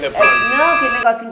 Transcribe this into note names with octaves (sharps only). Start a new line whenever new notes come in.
D6 D#6 G#6 D7 E7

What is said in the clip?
É- não, aquele negocinho